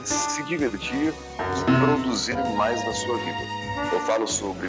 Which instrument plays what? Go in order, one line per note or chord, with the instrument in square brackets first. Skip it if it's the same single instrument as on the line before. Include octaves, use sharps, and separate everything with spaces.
[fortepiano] D4
F#2
C3
[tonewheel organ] G#2 [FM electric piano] A#3 B4 F5 [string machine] A#5
[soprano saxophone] D4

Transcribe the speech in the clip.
se divertir e produzir mais na sua vida. Eu falo sobre